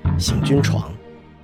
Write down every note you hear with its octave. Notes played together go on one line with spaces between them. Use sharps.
F#1 F2 D3
C#2 A#2 F3 G#3
D3 G#3 A#3 C4
G#2 D#3 E3 F#3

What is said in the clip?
行军床。